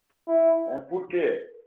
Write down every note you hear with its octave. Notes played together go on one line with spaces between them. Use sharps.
E4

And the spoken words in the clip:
É, por quê?